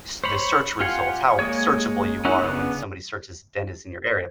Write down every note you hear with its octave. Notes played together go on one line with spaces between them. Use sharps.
C5 C#5 B5
F4 G4 F5 F#5 G#5
G#3 A#3 G#4 C#5
C#4 D#4 E4 F#4
C#3 B3 D4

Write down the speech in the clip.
the search results, how searchable you are when somebody searches dentist in your area.